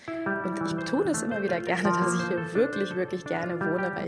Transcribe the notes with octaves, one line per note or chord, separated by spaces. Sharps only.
E4
G3
E4
E3
C5
D4
A3
C5
F4
A#4
F3
A#3
C5
A4
D4
C5
A4
A4
D4
F4
G3
G4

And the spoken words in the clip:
Und ich betone es immer wieder gerne, dass ich hier wirklich, wirklich gerne wohne, weil